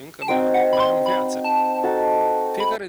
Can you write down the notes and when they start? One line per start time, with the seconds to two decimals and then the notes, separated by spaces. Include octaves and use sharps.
0.22 A5
0.28 C4 D#4 F#4 C5 G5
0.54 F#5
0.73 B5
0.80 C6
1.06 B5
1.44 A5
1.83 D#4 F#4 A4
2.60 B5